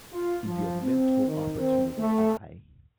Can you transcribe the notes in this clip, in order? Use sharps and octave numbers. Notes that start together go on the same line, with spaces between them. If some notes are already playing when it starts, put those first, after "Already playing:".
F4
F3
C4
D#3
C4
A3